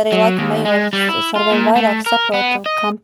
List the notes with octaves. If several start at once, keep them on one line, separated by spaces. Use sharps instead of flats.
F#3
D#2
G#3
G3
E4
F4
A#2
A3
A#4
B3
D#5